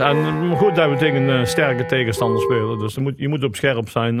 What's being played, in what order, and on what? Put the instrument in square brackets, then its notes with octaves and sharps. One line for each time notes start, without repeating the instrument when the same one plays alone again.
[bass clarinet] D#2 [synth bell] A#4 A5
[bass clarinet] E3 [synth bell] G5
[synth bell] G4 A#4 C6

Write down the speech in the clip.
En eh, goed dat we tegen een sterke tegenstander spelen. Dus je moet, je moet op scherp zijn.